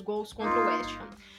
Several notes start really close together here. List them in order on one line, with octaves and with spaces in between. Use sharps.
A#3 D#4 F4